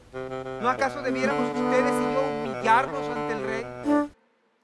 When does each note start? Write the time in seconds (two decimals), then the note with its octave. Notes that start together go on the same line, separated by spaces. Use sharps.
0.14 C3
0.29 C3
0.44 C3
0.60 B2
0.77 A2
0.84 B2
1.07 C3 C4
1.22 A3
1.29 D3
1.37 B3
1.52 D3 B3
2.46 C3
2.54 B2
2.62 C3
2.88 E3
2.92 D3
3.15 D3
3.39 C3
3.62 B2
3.84 A2 D4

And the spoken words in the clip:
¿No acaso debiéramos ustedes y yo humillarnos ante el Rey?